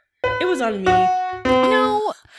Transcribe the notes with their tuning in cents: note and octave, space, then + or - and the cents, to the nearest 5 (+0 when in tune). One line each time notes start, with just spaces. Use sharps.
B4 +20
F#4 -10
C4 -40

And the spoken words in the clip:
it was on me. No,